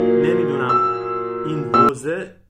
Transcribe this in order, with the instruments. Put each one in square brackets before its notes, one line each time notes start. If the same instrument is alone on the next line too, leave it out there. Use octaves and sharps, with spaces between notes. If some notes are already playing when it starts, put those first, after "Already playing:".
Already playing: [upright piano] A#2 F#3 A#3 D#4
E6
A#2 E6